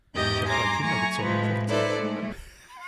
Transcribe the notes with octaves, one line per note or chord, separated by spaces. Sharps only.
E2 G#2 G4 D#5 G6 A6
G#5 A#5 C6 D6
F#3 A3 G#5 A#5 C#6
A2 C3 F3 G#3 B4
D#4 E4 A4 B4 C5 D5
G#3 A3